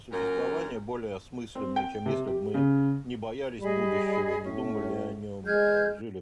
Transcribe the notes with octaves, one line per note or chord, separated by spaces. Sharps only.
F#2 A#2 A#4
C4
G5
C3
G4
C#3
G3 G#4 D#5 B5
A2 C#4
G#3 F6 G6 G#6